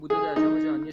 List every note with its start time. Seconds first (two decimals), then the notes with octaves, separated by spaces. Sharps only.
0.10 G#4
0.36 D#4